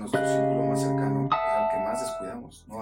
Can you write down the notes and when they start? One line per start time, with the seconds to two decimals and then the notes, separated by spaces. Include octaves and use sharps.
0.13 C#3 G4 D#5 F5 F#6
1.32 E5 F#5 A5 D#6